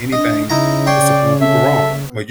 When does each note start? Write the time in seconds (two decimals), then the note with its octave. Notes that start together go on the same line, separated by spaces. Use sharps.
0.13 D4 D#5
0.50 C#3 D#4 E4 A#5
0.87 C#5 D5 G5 C6
1.41 A4 E5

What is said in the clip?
anything is to prove people wrong. But